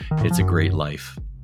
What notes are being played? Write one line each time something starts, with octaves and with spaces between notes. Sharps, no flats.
D#3
A2
F3
F#2